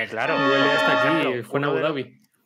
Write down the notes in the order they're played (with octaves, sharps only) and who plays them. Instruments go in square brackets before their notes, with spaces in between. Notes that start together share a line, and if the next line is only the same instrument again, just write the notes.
[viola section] C#4 A5 [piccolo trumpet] D#5